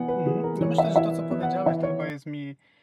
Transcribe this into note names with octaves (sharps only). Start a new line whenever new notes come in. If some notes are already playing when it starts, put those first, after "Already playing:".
Already playing: E3 B3 F#5 G#5
B4
E3 G#4
A#4
E3 C#5
E5
E4 E5
B3
F#5
E3 E5
C#5